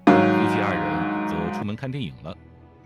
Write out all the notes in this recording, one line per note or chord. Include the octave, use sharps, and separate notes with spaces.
G#2 D#3 F#3 F5